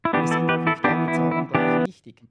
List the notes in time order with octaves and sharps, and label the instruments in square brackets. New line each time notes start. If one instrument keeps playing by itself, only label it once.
[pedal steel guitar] E4
B3 D4 G4
E3
E4 A4
G4 B4
E4 A4
B3 D4 G4
E3
E4
E4
E3 B3 D4 G4